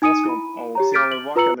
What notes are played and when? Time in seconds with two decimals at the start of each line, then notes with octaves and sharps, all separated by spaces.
0.02 D#4 G#5 D#6 C#7 D#7
0.25 E4 B5
0.75 G4 C#5 A#5
0.94 D6 F6 G6 A6 B6 D7
1.12 F#7
1.36 F4 B4 A#5 E6 C#7 F#7